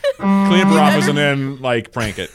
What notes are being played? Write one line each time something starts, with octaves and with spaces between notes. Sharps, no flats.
G3